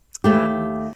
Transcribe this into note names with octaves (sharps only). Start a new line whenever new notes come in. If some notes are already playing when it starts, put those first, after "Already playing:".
D#2 A3 G4